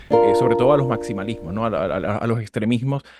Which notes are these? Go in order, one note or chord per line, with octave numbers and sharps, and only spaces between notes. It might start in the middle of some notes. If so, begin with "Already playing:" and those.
D4 F4 A#4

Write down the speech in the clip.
eh, sobre todo a los maximalismos, ¿no? A, los extremismos,